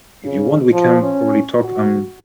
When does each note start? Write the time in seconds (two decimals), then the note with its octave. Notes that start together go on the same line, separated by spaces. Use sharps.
0.24 C#3
0.72 F3
1.02 C#4
1.63 F#4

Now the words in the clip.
if you want, we can probably talk. Um,